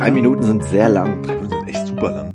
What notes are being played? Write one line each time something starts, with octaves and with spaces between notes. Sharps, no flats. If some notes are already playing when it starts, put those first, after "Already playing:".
Already playing: C#3
G#3
C#2
C#2
C#3 C#4
G#3 G4
C#2 G#4
G2 A#4
G3 E5
G2 D#5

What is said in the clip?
Drei Minuten sind sehr lang. Drei Minuten sind echt super lang.